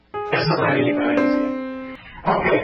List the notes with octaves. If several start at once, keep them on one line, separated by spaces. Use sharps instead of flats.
G#4
D4
C4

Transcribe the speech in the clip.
Esa es la diferencia. Ok,